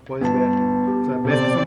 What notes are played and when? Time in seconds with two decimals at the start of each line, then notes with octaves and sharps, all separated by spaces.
0.21 G1 B3 A5
0.87 G4
1.25 C3 C4 D5